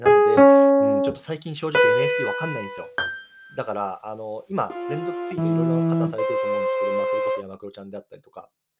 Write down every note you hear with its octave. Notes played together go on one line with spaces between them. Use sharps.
G#4
C#4
B4
G6
F4
E3
C5